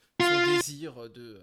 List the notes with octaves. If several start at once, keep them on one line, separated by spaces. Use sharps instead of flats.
F4